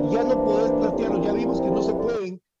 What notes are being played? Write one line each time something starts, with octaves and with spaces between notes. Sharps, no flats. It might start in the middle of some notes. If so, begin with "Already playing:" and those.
Already playing: C3 E3 A#3 D4
A2 F3 C4 E4 G4 A#4
A#2
A#2
C3
D3
E3
D3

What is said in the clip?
Ya no podés plantearlo, ya vimos que no se pueden